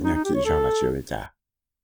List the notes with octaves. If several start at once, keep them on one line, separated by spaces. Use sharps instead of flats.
D#4
D#4
G4
C#5
A4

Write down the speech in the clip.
nhau chỉ rõ là chịu lấy